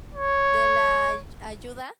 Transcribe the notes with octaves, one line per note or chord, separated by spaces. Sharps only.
C#5